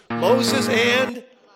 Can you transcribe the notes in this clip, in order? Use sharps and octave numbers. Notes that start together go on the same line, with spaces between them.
A#2 A#3
A#2 A#3
G#2 G#3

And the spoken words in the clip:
Moses and